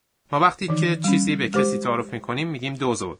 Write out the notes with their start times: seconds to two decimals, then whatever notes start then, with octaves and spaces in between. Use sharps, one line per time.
0.68 D#3 E3 D#4
1.04 G3 C#4
1.54 G#3 G4 C5 D6